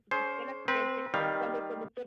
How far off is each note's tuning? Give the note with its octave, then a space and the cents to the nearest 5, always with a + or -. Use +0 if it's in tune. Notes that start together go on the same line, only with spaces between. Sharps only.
C#4 +30 G#4 +35 C5 +5
C4 +0 B4 -30
D#3 +0 G3 +5 F5 +0